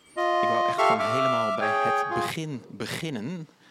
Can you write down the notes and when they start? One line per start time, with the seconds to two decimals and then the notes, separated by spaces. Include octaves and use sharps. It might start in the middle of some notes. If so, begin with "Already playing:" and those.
0.17 F4 D#5
0.78 G4 A4 E5 F5 C#6 F6
0.99 E5 D6 F6
1.61 G#4 C#5 G5
2.11 F4 G#4